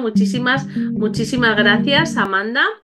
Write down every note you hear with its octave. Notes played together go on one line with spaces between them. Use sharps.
G3
D3
D3
A#3
G3
D3
D3
A#3
G3
D3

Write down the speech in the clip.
Muchísimas, muchísimas gracias, Amanda.